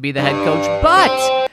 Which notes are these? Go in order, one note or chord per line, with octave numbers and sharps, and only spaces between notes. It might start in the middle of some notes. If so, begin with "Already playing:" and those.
G2
C4